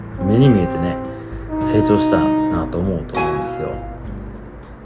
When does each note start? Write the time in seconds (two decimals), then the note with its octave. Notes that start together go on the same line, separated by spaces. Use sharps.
0.19 C4
1.50 D#4
3.15 F#4 F5 G#5